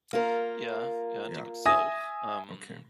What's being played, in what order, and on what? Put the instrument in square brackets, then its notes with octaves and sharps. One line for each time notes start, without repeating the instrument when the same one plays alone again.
[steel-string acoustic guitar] A#3 F4 A#4
[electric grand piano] E5 G#5 A#6 [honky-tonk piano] D#6